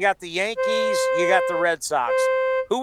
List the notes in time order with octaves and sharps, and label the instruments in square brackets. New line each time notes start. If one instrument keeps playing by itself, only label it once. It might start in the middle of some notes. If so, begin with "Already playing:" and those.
[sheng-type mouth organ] C5
C5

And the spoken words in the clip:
got the Yankees, you got the Red Sox. Who